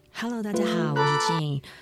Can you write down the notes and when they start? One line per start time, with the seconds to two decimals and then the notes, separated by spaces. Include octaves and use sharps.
0.54 A3 F4 B4
0.96 A4 A#5 B5 D6 F#6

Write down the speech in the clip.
Hello，大家好，我是俊，